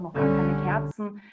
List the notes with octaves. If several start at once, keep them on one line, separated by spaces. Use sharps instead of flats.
B1 D3 G3 C#4